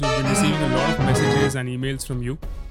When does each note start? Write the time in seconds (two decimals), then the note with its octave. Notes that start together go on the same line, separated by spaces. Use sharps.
0.03 A4 D5 D#5 A5 E6
0.23 A1 G3 G#3 E6 D7 D#7
0.50 F#3 D#4
0.76 A3 E4 B4 F#5
0.98 A#1 G2 B2 F#3 G4
1.12 D#2 G#2 B2 G#4 G#6 B6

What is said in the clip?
We've been receiving a lot of messages and emails from you.